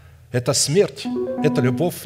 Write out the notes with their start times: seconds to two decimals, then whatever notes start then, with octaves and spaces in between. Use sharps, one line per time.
1.05 B3
1.16 F#4
1.27 C5
1.38 B3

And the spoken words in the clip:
это смерть, эта любовь